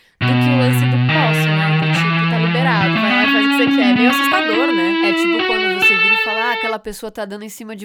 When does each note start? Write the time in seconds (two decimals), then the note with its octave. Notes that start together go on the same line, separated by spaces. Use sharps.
0.22 B2
1.09 D#3
1.82 D#3
1.95 E3
2.81 E3
2.95 A3
3.10 B3
3.23 C#4
3.67 C#4
3.82 B3
3.96 B3
4.10 C#4
4.32 D#4
4.53 E4
5.39 F#4
5.82 A4